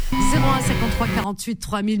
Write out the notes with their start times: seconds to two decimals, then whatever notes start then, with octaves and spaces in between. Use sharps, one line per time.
0.12 A#2 C4 B5
0.34 B2 D3 G3 B4 G#5
0.63 G#1 C#2 F#3 C5 D#5
0.89 G#1 D2
1.05 D2 G#2 F#3